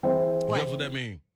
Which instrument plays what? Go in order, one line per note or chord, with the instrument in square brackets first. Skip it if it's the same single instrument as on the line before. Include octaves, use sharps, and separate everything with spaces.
[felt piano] E3 C4 E4 G#4 C5